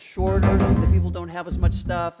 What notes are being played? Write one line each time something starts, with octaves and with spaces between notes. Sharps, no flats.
G#2
G2
F2
G2
F2
G2
A#2
G#2
F2
F2
G2
A#2